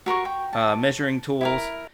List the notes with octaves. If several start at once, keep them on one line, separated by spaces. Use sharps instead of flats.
F#4 A#4 C6 C#6
G5
A5
E4 G4 A#4